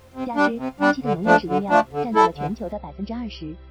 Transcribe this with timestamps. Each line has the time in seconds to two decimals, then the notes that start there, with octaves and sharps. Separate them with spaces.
0.14 C3
0.36 G3 D4
0.58 C3
0.80 G3 D4
1.03 D3
1.25 F3 A3 D4
1.48 D3
1.70 F3 A3 D4
1.93 D3
2.15 A3 E4 A4
2.37 D3